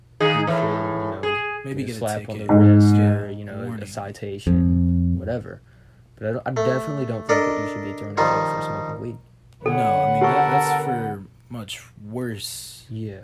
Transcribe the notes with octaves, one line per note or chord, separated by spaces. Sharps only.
D#3 D#4 G#4
A2 E3
G#4
G#2
F2
A3
D4 A4 A#4 D5 D#5
D#3 F3 G3 D#4 F4
D3 B3 C#4 A4 B4 F#5
G4 A4 A#4 C#6